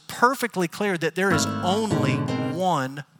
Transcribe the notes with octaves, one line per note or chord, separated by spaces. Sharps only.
G#1 A3 E4 E6 F6
G#2 B2 D3 C#4
C4 A#4 C5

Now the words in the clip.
perfectly clear that there is only one